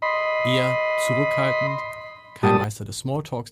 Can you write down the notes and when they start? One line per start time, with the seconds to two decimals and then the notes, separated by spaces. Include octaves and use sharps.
0.02 D#5 B5 C6
2.43 G2 A#2 G3 G4 A5 D#6